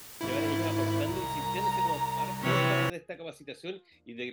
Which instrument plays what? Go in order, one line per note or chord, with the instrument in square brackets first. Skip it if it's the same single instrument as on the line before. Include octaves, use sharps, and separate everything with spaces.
[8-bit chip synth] G#1 G#2 E4
[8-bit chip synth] C2 [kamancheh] A#5
[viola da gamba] C3 E3 C#5